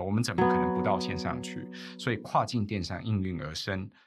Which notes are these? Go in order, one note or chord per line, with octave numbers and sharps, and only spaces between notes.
F#3 B3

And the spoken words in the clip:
我们怎么可能不到线上去？所以跨境电商应运而生。